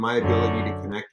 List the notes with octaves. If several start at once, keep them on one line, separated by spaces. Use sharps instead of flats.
F#2 D3